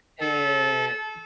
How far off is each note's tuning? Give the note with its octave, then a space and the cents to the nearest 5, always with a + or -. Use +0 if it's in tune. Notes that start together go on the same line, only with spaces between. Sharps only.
A4 -25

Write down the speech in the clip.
Eh,